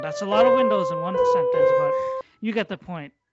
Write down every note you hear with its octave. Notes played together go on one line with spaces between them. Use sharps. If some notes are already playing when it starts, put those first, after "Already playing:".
Already playing: D5
C5
B4
C5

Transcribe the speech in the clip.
That's a lot of windows in one sentence, but you get the point.